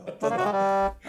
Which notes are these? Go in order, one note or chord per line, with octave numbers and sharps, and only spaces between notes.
A3
A#3
F#4
G#3
G3